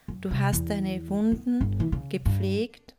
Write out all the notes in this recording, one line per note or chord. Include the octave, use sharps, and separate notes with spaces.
F#2
C3
E2
B3
G1
E3
C#3
G2